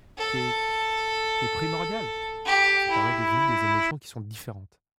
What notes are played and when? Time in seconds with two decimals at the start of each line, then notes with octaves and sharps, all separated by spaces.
0.18 A4
2.46 G4
2.91 E4